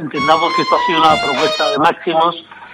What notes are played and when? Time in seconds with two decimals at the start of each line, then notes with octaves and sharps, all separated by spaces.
0.16 C#6
0.47 C6
0.77 B5
1.07 F5
1.36 D#5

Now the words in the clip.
Entendamos que esto ha sido una propuesta de máximos